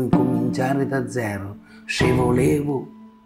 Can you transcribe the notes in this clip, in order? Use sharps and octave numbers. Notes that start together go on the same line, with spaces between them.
F3 D4
G1 D#2 D#3 E3